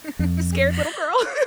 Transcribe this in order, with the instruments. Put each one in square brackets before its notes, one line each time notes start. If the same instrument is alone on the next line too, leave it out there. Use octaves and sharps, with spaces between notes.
[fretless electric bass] F2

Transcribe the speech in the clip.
scared little girl.